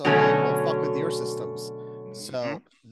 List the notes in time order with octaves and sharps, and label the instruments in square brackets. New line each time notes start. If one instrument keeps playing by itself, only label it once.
[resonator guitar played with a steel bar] B2 D3 F#3 A3 C#4